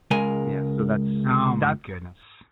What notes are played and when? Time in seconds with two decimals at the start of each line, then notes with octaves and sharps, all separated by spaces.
0.11 C#2 G#3 A#4 G#5